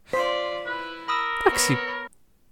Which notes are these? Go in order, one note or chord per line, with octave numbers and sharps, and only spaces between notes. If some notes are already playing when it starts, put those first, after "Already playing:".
F4 C5 D5 B6
E4 B4
A#4 B5 D#6 E6
B3 C#5